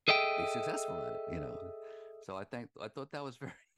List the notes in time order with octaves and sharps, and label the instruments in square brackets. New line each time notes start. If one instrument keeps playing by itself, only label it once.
[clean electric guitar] G#4 A4 D#5 E5 G5